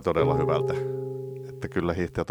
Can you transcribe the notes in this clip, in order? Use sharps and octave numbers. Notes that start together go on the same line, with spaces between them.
C3 G#4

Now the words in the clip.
todella hyvältä. Että kyllä hiihtäjät